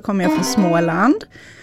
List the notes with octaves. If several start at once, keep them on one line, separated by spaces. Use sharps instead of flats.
D#4
C3
B3
D#4